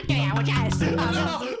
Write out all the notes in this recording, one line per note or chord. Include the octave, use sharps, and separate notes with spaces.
C#3
C#3
F#2
F#2 E3
F#2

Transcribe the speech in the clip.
对呀， 我家也是啊，这样子。